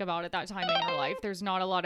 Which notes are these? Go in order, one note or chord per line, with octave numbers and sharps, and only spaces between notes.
F#5
E5
G5
A#5
C5